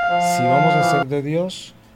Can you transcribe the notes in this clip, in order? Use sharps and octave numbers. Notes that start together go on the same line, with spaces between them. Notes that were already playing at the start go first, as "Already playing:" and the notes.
Already playing: F5
F3
F3
E3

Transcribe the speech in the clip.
si vamos a ser de Dios,